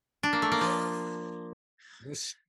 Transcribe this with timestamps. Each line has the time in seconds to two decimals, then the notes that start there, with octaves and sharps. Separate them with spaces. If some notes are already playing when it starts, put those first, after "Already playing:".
0.23 D4
0.33 A#3
0.42 A3
0.52 A#3
0.61 F3